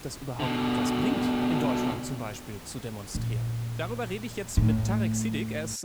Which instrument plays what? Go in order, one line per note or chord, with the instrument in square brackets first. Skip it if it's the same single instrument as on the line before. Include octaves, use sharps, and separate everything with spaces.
[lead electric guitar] B2 D3
[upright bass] A#2
A2